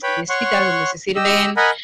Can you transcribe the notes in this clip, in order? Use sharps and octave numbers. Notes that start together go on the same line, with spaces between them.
B4 C#5 G5 B5
C#5 F#5 C6 C#6
G4 D#5 E6
A#4 D#5 F#5 G#5 B5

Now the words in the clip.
mesitas donde se sirven